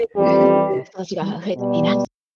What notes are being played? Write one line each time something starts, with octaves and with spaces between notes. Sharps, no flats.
F2 E3 G3 G4
B2 G3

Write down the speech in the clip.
人たちが増えたらいいな。